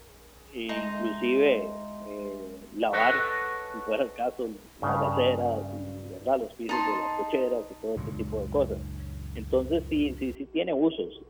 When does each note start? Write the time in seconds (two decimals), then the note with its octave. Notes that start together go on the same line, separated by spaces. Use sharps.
0.69 G#3 D#4 E5 C6
2.92 A4 B4 C#5 D#5 F#5
4.82 G2 C#3
6.69 D#4 A5 C6
7.96 C#2 F#2 A#2 G#3